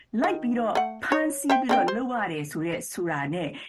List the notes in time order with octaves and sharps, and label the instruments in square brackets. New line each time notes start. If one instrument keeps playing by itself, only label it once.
[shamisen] D#3
A3 F#5
C#5
C5 E5 G5
D3 C4 G5
C5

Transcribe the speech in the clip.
လိုက်ပြီးတော့ဖန်ဆီးပြီးတော့လှုပ်ရတယ်ဆိုရက်ဆိုတာနဲ့